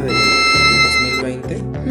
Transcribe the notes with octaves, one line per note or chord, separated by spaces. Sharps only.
E6 C7